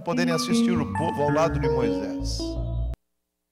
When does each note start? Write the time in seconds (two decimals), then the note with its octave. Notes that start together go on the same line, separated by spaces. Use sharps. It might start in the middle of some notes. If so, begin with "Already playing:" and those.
0.13 B3
0.31 D6
0.50 A#3
0.76 G2
0.95 A5
1.28 D3
1.50 C2
1.63 A#4
1.82 C#4
2.20 A1
2.39 E4
2.57 A#1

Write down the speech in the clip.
poderem assistir o povo ao lado de Moisés.